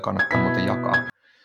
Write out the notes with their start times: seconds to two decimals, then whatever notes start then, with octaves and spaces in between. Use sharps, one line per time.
0.19 G#6
0.31 B2 B3 E4 B6
0.94 G#6